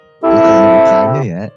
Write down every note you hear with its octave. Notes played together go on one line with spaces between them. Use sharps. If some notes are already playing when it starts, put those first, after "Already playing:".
C4 E4 G4 A4